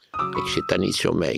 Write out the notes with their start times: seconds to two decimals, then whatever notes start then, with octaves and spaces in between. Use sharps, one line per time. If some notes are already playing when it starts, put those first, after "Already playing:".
0.14 D#6
0.19 C#3 F#3 D6 E6
0.35 B5 C#6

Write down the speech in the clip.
Ik zit daar niet zo mee.